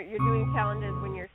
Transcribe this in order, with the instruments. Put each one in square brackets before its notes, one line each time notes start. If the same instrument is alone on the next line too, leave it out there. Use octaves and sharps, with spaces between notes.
[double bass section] D2 A2 [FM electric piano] C3 C#6 D#6
[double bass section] D#2 D3 F3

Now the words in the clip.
you're doing challenges when you're